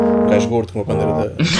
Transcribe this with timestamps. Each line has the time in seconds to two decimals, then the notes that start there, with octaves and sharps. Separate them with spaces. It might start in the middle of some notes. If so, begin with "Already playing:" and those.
Already playing: G#3 A#3
0.87 D#2 D#3